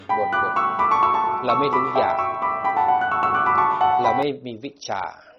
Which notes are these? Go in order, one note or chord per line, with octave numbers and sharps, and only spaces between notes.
G5 B5
D6 F#6
C#6 E6
B5 D6
A5 C#6
C#6 E6
A5 C#6
C#6 E6
B5 D6
E5 G5
C#6 E6
B5 D6
G5 B5
F#5 A5
F#5
F#6
C#6 E6
C#6 E6
D6 F#6
B5 D6
A5 C#6
F#5 A5
G5 B5